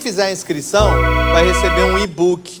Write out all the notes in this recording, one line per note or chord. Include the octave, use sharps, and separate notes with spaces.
B1 B4 E5 C#6